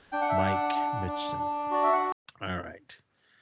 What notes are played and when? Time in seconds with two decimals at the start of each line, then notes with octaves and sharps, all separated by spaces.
0.12 D4 G5
0.21 F#5
0.29 E5
0.38 F#5
0.45 D4
0.76 D4
1.07 D4
1.39 D4
1.71 F#4 D5
1.83 E5
1.93 F#5